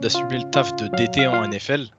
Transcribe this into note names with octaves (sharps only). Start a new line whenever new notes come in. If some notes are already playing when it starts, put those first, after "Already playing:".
Already playing: C#3 C#4
F4
F4
F#3 F5
F5
F4 F5